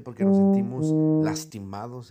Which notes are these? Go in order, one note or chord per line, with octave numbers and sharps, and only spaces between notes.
G3
D#3